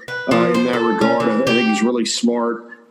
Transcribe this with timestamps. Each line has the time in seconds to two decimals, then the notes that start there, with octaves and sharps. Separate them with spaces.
0.08 B4
0.31 F3
0.54 C5
0.73 A4
1.01 C#4
1.20 E3
1.47 G4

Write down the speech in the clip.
uh, in that regard. I, I, think he's really smart.